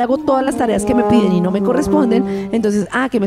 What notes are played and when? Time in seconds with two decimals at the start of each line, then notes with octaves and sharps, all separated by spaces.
0.10 D#4
0.24 D4
0.37 C4
0.50 A#3
0.76 G#3
1.55 G3
1.70 F3
1.83 G3
2.08 G3